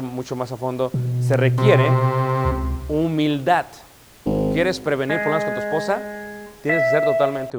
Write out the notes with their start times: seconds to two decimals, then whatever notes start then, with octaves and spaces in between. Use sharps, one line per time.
0.94 B2
1.58 C3
2.45 C#2
4.26 G#1
5.10 G#3
6.69 E5